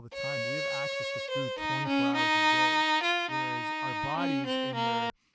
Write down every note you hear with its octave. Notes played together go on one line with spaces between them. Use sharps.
C#5
C5
D#4
C#4
D#4
F4
D#4
C#4
C4
A#3